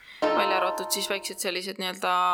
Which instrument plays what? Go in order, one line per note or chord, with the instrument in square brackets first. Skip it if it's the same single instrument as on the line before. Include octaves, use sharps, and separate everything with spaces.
[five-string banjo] D#4 F4 A4